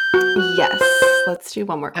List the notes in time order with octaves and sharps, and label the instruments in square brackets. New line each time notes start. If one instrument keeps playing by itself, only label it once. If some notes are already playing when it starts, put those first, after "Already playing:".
Already playing: [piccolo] G6
[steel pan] F#4
[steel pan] F#4 [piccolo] F#6
[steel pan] C5
[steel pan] C5 [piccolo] G6
[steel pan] C5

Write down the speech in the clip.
Yes. Let's do one more Okay.